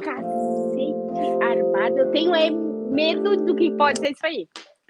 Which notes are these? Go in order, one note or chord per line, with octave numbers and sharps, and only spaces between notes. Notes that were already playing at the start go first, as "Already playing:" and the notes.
Already playing: D4 G4
A#2 F3 A3
C3 F3 C4 D#4
D#3 A3 D4
A3 D4 G4
C3 D#3 A3